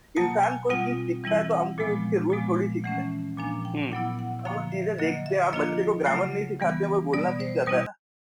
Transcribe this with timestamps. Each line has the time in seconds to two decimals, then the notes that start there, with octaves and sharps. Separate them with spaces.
0.17 B2 F#3 A#3 A5
0.43 G#5
0.69 B2 G3 C4 F4 F#5
1.24 E3 G3 C4 E4
1.51 F#5
1.78 A#2 F3 G#3 B3
2.30 A#2 F3 G#3 B3
2.84 E3 A3 C#4 F#5
3.38 A#2 F3 A#3 D4 G#5
3.65 G5
3.91 A#2 F#3 B3 E4 F#5
4.19 F#5
4.45 D3 F3 A#3 F5
4.72 E5
4.98 D3 F#3 A#3 D#5
5.26 E5
5.53 F3 A#3 D4 F4 D#5
6.06 C#3 F#3 A3
6.60 E3 G3 B3
7.13 B2 G3 B3 D5
7.40 C5
7.66 B2 G3 C4 E4 B4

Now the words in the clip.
इंसान कोई चीज़ सीखता है तो हम कोई उसके रूल थोड़ी सीखते हैं। हम्म। हम वो चीज़ें देखते हैं आप बच्चे को ग्रामर नहीं सिखाते हैं वो बोलना सीख जाता है ना?